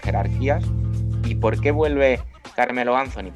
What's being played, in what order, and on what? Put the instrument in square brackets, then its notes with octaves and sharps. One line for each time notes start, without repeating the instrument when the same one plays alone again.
[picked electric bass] C#2 F3 [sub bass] A2